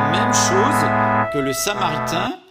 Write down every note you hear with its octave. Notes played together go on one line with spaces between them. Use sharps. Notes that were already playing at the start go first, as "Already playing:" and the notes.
Already playing: A2 G#3 B3
E5
B2 A3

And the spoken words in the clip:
même chose que le Samaritain